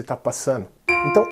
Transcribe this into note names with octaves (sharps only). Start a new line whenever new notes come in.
F4 D7